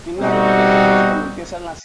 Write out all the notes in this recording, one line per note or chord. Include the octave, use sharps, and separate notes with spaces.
B2 G3 C4 D#4 F#4